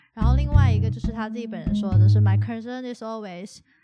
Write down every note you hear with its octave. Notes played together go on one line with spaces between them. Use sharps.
C2 C3
B1 F#2
A3
G#3
G#2